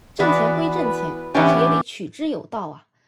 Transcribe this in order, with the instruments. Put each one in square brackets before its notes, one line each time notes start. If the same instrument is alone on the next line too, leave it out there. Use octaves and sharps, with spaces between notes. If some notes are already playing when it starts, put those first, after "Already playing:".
[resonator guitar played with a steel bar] E3 B3 F#4 [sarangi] D5
[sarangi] B4
[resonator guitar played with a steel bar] A2 E3 B3 D4 G4 [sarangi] C#4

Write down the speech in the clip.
挣钱归挣钱，但是也得取之有道啊。